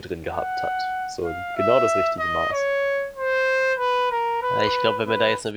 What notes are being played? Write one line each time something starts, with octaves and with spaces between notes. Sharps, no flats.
F#5
F5
E5
D#5
C#5
C5
B4
A#4
B4
B4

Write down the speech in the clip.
drin gehabt hat. So genau das richtige Maß. Ja, ich glaube, wenn wir da jetzt eine